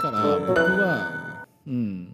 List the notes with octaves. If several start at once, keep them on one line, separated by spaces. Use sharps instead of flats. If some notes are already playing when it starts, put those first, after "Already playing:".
Already playing: E6
D3
F#3
E3 F#6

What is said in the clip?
だから僕はうん。